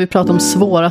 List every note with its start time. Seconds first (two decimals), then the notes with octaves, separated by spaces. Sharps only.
0.22 A2 F#3 B3 D4
0.57 A2 F#3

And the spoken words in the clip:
vi pratade om svåra